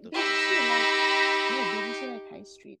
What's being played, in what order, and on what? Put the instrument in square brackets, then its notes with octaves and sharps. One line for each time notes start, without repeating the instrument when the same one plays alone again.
[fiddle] D#4 G4 [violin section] B5 E6 A#6